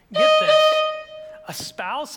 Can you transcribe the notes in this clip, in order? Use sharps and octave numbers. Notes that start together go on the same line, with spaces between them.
D#5
D#5